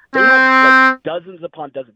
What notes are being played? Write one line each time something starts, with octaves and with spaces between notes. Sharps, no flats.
C4